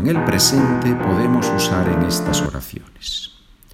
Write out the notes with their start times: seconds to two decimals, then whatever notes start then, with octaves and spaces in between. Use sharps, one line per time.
0.14 E2 B2 G#3 B3 D#4
0.57 E2 B2 G#3 B3 D#4
0.99 A#2 F3 A#3 D4 G4
1.41 A#2 F3 A#3 D4 G4
1.84 C#3 F3 A3 D4
2.26 C#3 F3 A3 D4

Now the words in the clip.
en el presente podemos usar en estas oraciones?